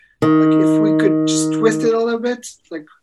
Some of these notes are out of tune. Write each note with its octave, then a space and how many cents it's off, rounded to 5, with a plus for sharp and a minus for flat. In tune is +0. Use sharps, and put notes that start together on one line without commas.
D#3 +10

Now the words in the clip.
like if we could just twist it a little bit like